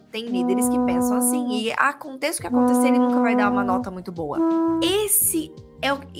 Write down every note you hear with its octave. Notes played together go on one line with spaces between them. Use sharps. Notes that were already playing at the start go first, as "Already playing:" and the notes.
B3
B3
E4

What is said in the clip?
Tem líderes que pensam assim, e aconteça o que acontecer, ele nunca vai dar uma nota muito boa. Esse é o,